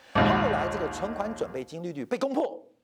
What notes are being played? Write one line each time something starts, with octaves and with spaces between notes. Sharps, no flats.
A#1 D#2 G#2